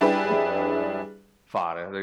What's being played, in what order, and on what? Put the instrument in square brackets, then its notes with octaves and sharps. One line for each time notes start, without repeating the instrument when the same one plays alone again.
[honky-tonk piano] G3 D4 E4 G4 G#4 B4